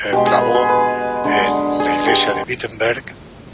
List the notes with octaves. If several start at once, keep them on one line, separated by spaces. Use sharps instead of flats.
B2 G#3 G4
G#4
B4
G#4
B4
D3 G#3
G#4
G4